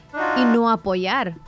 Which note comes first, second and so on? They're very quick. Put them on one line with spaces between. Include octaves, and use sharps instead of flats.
D4 D#4 F#4 F4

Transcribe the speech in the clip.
Y no apoyar.